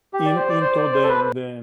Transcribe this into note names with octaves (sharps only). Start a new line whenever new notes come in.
G4
D5
C5
D5
C5
D5
C5
A4
B4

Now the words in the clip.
In, in to, da, da,